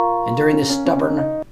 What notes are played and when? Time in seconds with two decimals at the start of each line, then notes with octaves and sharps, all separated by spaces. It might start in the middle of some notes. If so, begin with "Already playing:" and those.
Already playing: F4 A#4 F5 A#5 C#6
0.52 C#4
0.70 C#4
0.86 C#4
0.96 C#4
1.02 D#4
1.10 C#4
1.18 D#4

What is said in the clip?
And during this stubborn